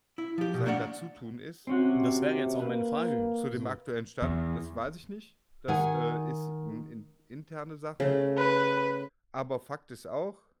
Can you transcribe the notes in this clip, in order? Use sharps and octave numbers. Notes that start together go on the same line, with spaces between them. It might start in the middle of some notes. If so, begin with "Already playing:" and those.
E4
F3 G4
B2
A3 A#3 D4 D5 E5 F#5
D#2 C3 C4 C#4 F#4
A#3 B4
E2
D#3 F#5 G#5
C#3 A3
B4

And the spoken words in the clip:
sein Dazutun ist. Das wäre jetzt auch meine Frage. Zu dem So, aktuellen Stand, das weiß ich nicht. Das äh, ist in, in, interne Sachen. Aber Fakt ist auch,